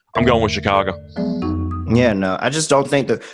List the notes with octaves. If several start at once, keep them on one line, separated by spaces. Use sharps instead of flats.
E2 G2 D3 A3 A#4 E5
A4 D5
F3 F#3 G#3 B3 G#4 D5
F2 D#4 F#4 C#6
D#6
A#2 A3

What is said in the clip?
I'm going with Chicago. Yeah, no, I just don't think that.